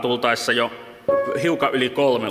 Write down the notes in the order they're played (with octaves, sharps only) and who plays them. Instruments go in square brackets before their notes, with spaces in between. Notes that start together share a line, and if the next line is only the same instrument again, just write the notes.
[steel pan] C#5